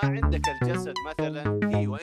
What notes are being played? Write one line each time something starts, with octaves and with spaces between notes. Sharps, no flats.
C#3
D2
A5
B2
F#3
B5
D#3
G#2
G#3
G#2